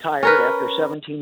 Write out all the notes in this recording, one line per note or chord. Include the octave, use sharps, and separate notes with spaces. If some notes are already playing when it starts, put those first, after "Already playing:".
C#4 A#4 B4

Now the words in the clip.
tired after 17